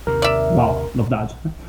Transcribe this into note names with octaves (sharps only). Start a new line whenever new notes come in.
D#2 C3 A#4
D5 E5